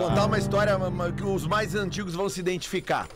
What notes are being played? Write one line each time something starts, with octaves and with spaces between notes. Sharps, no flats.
F#1 A#2 G3 D5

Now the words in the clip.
contar uma história que os mais antigos vão se identificar.